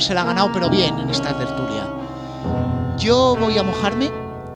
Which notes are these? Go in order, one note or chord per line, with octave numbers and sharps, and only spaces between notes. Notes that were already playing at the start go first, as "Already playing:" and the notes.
Already playing: C#2 C3 E3
A#3
C2 C3 D#3 G#3
C#4
C4
F#1 E2 B2 G#3
A3